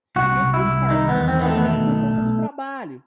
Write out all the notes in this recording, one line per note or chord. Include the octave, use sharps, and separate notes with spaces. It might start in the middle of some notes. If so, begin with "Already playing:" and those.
C2 F#4
C2
E4
C2
D#3 D#4
B3
E2
C4
D#3 B3
A3
B3
B2 A3
B1
B1